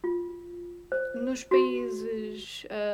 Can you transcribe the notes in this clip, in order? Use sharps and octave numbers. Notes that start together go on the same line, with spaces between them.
F4
C5
F#4